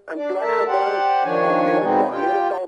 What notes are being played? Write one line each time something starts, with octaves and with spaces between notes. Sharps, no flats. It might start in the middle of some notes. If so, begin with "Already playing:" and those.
D4 D5
A3 A#4 E5 A5
G4 C5 D5 F#5
D#3 F3 D4 C#5 G#5
B2 G#3 B3 C4 D#4
F4 G4 G5